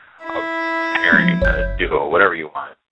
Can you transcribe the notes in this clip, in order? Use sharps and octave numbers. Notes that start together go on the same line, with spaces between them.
E4
F3
F#1 C#5 G6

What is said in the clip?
a pairing, a duo, whatever you want,